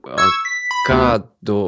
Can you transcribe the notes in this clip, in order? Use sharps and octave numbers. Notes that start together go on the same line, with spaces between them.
C#6 E6 G#6
B6
B5
D2 B3